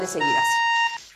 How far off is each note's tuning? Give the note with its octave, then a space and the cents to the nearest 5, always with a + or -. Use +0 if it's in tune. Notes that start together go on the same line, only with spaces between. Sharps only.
A#5 -5